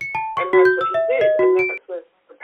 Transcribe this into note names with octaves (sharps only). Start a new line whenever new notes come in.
C#7
A5
C#6
F#4
G6
E6
E5
D#5
F#4
D7